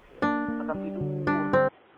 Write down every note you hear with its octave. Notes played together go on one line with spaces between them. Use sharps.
A#3 D4
A#3
G3
D3
G3 D4
D3 C4